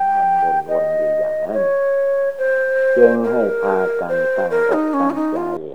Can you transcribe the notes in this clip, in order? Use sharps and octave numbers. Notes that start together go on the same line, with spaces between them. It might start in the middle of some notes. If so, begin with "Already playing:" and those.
Already playing: G5
D#5
C#5
C5
A#4
C5
A#4
D#4
C#4
F4
D#4
F4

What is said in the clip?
มันวนวนอยู่อย่างนั้นจึงให้พากันตั้งอกตั้งใจ